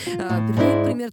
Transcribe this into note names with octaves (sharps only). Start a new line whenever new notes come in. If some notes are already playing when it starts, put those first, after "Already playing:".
F4
A2
G#2 G#3 D4 E4